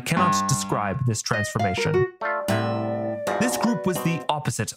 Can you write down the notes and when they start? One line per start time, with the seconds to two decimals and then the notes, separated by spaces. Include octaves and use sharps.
0.17 G2
1.33 D#5
1.59 F5
1.77 A#4
1.94 F#4
2.21 A3 F4 D5
2.48 C2 A2 C3 E5
3.27 E2 G#2 F3 F#4
3.67 B4
3.95 B2 C4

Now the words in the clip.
cannot describe this transformation. This group was the opposite